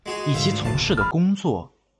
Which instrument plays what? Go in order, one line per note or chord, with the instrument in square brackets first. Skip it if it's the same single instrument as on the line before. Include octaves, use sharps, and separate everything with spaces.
[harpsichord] G#3 F#4 G#4
[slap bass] G#2 D3 D#3 [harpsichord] C5 E5 F5
[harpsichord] D2
[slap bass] D1 A#1 [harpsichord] A5
[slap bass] A1 G#2 [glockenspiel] B5 F6